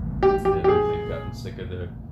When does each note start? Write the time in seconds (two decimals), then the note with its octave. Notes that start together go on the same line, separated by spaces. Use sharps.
0.23 G4
0.45 G4
0.64 G4
0.68 G#4